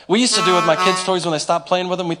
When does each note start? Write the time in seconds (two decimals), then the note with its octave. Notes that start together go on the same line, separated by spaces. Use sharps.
0.33 A3
0.78 F#3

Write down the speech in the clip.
We used to do with my kids' toys when they stopped playing with them, we'd